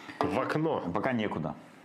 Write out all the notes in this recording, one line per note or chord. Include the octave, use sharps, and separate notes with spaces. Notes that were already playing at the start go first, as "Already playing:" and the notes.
D3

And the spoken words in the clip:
В окно. Пока некуда.